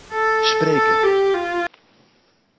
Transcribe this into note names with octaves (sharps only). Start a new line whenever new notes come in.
A4
A4
G4
F4